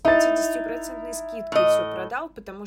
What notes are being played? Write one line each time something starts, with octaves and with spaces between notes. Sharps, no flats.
D#4 E4 A6
A2 D#5